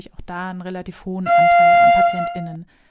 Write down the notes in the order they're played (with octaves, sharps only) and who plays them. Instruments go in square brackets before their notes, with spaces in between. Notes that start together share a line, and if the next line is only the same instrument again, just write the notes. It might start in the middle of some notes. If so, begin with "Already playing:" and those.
[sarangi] F5